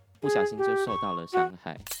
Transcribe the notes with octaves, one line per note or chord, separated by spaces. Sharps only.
G#4
G4
C#6
F#4